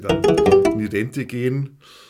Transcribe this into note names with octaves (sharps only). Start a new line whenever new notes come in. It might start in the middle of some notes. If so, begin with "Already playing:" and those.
E3 A#4
E3 G#4
G#4
G2
G4
E4